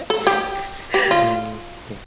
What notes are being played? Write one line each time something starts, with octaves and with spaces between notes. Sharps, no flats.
A4
G4
G4
F4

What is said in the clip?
음, 네,